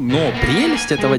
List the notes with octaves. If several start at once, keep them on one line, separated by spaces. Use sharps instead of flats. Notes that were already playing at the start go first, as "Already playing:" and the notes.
B1 B2
A#3 B3
G#5
G#3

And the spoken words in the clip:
но прелесть этого